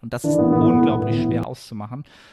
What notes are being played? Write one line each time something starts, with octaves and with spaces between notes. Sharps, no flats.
E3 D4
A2 B3
E3 B3
A2 B3
A2
A2
E3
A2